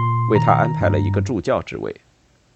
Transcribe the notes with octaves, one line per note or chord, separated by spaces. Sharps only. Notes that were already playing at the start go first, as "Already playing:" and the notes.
Already playing: A#2 C6
D#3 A#5
G2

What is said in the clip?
为他安排了一个助教职位。